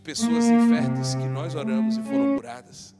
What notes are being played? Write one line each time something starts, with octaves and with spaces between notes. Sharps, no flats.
A#3
C3
A3
C#4